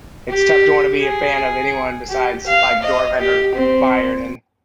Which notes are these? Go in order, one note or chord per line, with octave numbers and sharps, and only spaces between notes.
G4
G#4
G4
F5
D#5
G4
C4